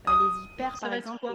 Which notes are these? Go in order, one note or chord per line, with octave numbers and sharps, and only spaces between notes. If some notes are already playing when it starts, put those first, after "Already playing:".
D#6